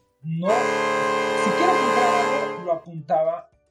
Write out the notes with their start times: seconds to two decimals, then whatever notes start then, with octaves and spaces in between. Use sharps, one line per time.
0.47 A2 D3 G#4 C5 C6